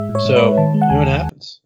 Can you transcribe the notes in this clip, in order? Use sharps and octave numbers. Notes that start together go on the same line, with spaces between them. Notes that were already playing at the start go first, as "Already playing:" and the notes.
Already playing: G#2 G#3 E5
A2
C#5
A2
B4
G#3
D#3 A5
G#3
F#5
D#2 G#5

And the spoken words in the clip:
so you know what happens.